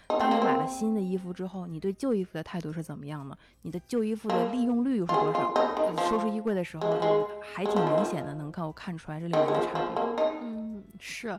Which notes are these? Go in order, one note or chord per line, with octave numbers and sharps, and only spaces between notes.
D#4
C4
A#3
C4
A#3
F4
G#4
F4
D#4
D#3
F3
G#3
F3
G#3
G#3
F3
D#3
F3
D#3
G#3
F3
F3
A#3
D#4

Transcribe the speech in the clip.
当你买了新的衣服之后，你对旧衣服的态度是怎么样呢？你的旧衣服的利用率又是多少？呃，收拾衣柜的时候就还挺明显的，能够看出来这里面的差别。嗯，是，